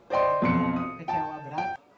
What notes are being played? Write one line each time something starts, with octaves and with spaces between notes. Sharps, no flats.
C5 D5 D#5 G5 C6
B1 F2 C6 C#7
D#6
G5 A5
G5